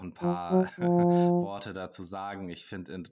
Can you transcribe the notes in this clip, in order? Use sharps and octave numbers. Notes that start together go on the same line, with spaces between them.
F3
F#3
F3